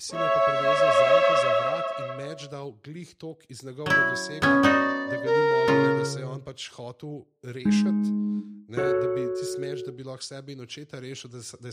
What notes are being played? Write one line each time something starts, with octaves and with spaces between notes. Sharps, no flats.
C#5 E5
F#3 E4
B3 C#4
B3 D#4 F#4 D5
A#4
C#3 F4
G#3 D#4
F#4 A4 C#5 F#5